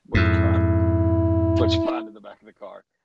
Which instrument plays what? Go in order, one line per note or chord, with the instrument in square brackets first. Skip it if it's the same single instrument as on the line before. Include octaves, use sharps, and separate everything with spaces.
[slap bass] F2 G#2 [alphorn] E4